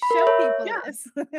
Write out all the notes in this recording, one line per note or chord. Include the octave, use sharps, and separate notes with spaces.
B5
A#4
E5
C#5